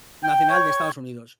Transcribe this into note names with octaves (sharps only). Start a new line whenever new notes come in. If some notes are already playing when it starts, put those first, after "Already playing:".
G5
C#5